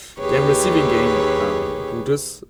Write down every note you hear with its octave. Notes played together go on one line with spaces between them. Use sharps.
D#2 G4 G#4 B4 C#5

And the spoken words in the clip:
der im Receiving Game ähm, gut ist.